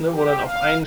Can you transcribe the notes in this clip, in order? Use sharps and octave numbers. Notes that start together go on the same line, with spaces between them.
G4
F5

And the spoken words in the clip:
ne, wo dann auf einen